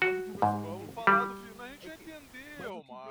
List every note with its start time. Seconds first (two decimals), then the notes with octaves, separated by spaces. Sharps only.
0.02 F#4
0.42 G#2
1.07 G3